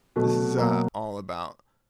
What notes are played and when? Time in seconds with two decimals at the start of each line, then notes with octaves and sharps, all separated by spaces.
0.16 B2 F#3 A3
0.57 B2 F#3 A#3